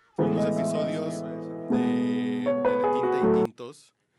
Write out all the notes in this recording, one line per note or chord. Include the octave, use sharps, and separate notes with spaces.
A2 E3 G#3 B3 B4
D#5
E5
D#5
B2 G#3 B3
C#5
B4
G#4
F#4
A2 F#3 A3